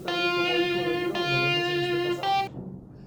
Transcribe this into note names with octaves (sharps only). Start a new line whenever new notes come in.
F4
F4
G4